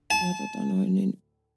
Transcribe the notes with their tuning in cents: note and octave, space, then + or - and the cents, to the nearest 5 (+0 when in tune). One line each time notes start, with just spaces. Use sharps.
A5 -30